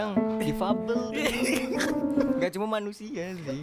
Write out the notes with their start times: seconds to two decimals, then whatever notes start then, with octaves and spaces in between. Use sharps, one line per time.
0.16 A3
0.70 A3
0.95 A3
1.22 A#3
1.33 B3
1.40 C4
1.75 D4
1.83 D#4
1.92 D4
2.01 C#4
2.17 C#4
2.27 C4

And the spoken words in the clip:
yang difabel. Gak cuma manusia sih.